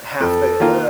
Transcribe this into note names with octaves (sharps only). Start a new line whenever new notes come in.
F2 A4
D#3 A#3 F4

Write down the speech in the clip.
half the